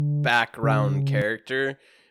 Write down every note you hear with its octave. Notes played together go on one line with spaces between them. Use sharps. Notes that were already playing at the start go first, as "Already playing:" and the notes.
Already playing: D3
C#3